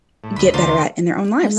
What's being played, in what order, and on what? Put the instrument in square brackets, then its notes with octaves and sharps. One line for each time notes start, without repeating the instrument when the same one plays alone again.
[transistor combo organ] A2
[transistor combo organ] D2 [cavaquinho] D#5 B5
[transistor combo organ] D2 D3 A#4 [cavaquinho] F4 C5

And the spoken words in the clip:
get better at in their own lives.